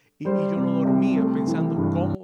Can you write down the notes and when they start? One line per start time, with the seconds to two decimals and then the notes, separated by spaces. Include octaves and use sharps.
0.25 G3 C5
0.56 C3
0.85 C2
1.16 A3
1.47 E3
1.76 G2